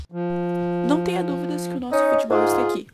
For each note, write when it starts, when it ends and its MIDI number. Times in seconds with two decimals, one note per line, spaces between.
0.12 1.75 53
1.92 2.19 61
1.92 2.19 63
1.92 2.19 75
2.30 2.68 44
2.30 2.74 65
2.30 2.74 68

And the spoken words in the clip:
Não tenha dúvidas que o nosso futebol está aqui.